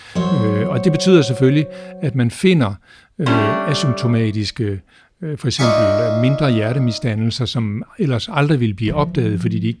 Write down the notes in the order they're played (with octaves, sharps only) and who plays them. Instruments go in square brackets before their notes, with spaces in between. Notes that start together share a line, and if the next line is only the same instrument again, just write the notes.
[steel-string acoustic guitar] F#3 C5 C#5
[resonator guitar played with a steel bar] G3 A3 C#4 D4
[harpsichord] D#4 F4 D5 E5 G#5 C#6
[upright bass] E3 F3